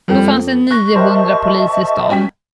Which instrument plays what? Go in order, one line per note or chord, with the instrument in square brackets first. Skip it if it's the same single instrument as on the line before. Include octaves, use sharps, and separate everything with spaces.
[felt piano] F2 A4 G5
[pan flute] C#6 [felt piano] F#6 A#6
[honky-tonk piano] G4 A#4 C5 [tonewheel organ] D#5 E5 A5
[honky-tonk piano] C#4 G5 B6 [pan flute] F#4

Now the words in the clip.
Då Mm. fanns det 900 poliser i stan